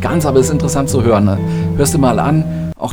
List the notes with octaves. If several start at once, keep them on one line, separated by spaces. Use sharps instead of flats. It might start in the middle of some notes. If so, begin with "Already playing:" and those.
Already playing: F#2
C5
D#3
C5
E2 B4
D#3
G2
G2
E3 A4
F#2
E2 G4
E2
E2 D#4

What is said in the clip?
ganz, aber ist interessant zu hören. Hörst du mal an. Auch